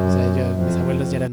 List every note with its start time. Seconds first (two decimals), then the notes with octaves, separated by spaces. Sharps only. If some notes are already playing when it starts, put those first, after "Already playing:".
Already playing: F#2
0.57 F2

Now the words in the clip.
o sea, yo, mis abuelos ya eran